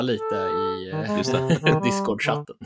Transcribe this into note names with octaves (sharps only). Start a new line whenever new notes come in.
A4
D#3
G#3
C3
D#3
G3
D3